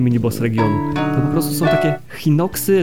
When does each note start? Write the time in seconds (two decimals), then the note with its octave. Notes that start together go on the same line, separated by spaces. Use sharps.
0.18 G#1
0.58 D3 E4 C#5 A#5
0.96 F#3 D#4
1.63 D4 F#4 E5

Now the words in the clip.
miniboss regionu. To po prostu są takie hinoksy,